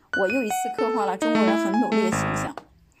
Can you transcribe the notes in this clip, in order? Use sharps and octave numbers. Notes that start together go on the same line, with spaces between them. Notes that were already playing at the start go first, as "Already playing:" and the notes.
F#6
D#7
F#5
A4
D#4
A3
E4
G#5
A3
G#1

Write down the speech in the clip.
我又一次刻画了中国人很努力的形象。